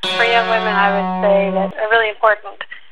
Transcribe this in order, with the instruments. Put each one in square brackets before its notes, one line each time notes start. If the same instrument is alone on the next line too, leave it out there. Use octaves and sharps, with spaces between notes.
[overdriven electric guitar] F#3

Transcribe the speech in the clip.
For young women, I would say that a really important